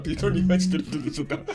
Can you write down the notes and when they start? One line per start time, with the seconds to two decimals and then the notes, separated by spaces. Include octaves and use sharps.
0.07 F4
0.13 D4
0.18 C#3
0.24 F4
0.30 F#3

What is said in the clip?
って人に知ってるって言っちゃった。